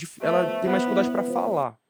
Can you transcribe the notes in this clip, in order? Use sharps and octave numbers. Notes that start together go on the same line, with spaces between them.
A3 B3
F3
F3 B3
E4
B3
F3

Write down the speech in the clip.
ela tem mais dificuldade para falar.